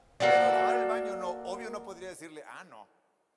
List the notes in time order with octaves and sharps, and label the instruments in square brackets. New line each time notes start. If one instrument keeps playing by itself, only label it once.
[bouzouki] A#3 F#4 A4 D5